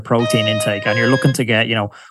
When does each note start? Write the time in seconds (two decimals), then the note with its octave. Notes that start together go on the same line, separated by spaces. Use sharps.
0.20 D#5
0.85 C5 G#6